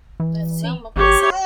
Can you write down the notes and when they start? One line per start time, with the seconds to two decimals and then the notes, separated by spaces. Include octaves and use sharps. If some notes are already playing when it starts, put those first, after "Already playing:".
0.20 E3
0.96 G#1 G4 C#5